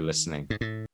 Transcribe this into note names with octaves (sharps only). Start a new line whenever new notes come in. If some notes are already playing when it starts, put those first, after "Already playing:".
Already playing: D#3
G#2
A2